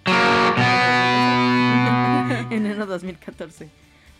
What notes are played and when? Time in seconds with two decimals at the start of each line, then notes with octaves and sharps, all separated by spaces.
0.07 F#3 A#3
0.57 B2 B3